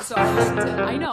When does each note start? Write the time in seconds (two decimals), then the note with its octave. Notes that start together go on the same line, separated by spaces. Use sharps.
0.16 F2 C3 F3 G3 G4
0.37 A#2 A#3
0.57 G#3
0.78 G3